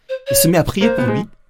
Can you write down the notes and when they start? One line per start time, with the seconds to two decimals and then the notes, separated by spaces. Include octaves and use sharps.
0.09 C5
0.27 C#5
0.81 A#3 C5
0.98 B3
1.08 G#3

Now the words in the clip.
et se met à prier pour lui.